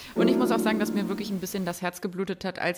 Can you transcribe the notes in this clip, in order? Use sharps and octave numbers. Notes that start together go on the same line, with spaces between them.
E3 F#3 A3 A#3 D4 F4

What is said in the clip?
Und ich muss auch sagen, dass mir wirklich ein bisschen das Herz geblutet hat, als